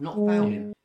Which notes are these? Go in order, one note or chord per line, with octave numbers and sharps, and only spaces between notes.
G#3